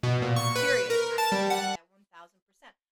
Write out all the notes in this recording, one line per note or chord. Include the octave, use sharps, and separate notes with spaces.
B2
A#2
C#6
B4
A#4
A5
G3
F#5